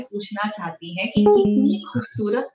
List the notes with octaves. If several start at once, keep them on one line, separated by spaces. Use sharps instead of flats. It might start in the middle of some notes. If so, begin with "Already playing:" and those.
G#3
G#4
G4
G#3